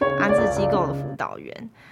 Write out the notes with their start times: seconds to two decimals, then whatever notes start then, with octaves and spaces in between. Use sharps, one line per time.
0.01 C#3 C#5
0.19 C#3
0.29 D5
0.38 C#2
0.56 C#2
0.74 C#3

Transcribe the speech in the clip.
安置机构的辅导员。